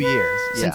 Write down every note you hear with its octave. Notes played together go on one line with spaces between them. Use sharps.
B4